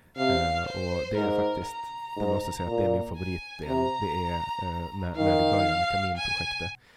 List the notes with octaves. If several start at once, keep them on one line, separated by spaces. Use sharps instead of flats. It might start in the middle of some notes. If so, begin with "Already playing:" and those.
C3 F5
C5
G#2 A#4
A#5
G#2
A#2
G#5
C3 A#5
D#3 F5
G#5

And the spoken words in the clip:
Eh, och det är faktiskt, det måste jag säga att det är min favoritdel. Det är eh, när, när du börjar med kaminprojektet.